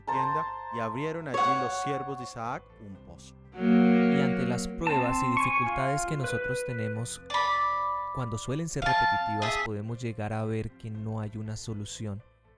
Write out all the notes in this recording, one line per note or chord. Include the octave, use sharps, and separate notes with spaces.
C5 A5 A#5
C#5 F#5
F#3 A#3
C4 A5
G#5 C#6
F4
B4
D5 B5
F5 A5
G#4 E5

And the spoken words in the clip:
tienda y abrieron allí los siervos de Isaac un pozo. Y ante las pruebas y dificultades que nosotros tenemos cuando suelen ser repetitivas podemos llegar a ver que no hay una solución,